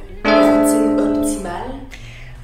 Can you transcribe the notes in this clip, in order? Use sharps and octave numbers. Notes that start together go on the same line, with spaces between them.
A3 D4 G#4 C5 E5